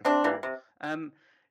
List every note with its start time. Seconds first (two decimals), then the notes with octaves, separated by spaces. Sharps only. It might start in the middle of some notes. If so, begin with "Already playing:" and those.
0.05 C3 C4 D4
0.24 E3 G3 A#3
0.43 C3